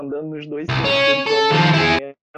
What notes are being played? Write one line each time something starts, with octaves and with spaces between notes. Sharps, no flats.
C2
C#4
A4
D#2 F3
E4 G#4